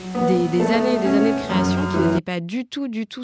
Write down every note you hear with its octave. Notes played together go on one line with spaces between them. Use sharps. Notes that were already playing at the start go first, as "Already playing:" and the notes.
Already playing: F#3
B3
A3
C#4
F#2
E3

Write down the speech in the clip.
des, des, années et des années de création qui n'étaient pas du tout, du tout